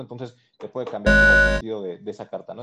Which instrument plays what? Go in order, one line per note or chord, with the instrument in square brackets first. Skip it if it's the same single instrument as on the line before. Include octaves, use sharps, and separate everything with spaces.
[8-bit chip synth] G#1 G#3 C#5 [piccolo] F#6